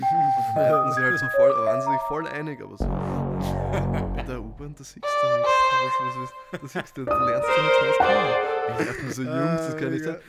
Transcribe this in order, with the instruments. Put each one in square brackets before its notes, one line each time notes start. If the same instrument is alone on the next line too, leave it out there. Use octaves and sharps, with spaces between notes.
[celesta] G5
G5
D#5
D#6
G#6
C#5
D6
E5
A#5
[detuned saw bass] F#1
[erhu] D5
C5
[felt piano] D5 D#6
[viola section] A#4 C5
[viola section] G#4 C5 D5 [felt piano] F#5
[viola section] A4